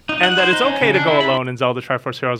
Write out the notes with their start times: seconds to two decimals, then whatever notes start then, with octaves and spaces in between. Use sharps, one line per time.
0.09 D#4
0.23 F#5
0.38 C5
0.53 D#4
0.65 C#4
0.81 C#3
0.94 D4
1.07 E4
1.21 B5